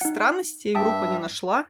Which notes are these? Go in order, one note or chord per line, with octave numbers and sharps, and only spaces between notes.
D#4 F#5
G2 E5 G5 A5 D#6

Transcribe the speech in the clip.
странностей группа не нашла,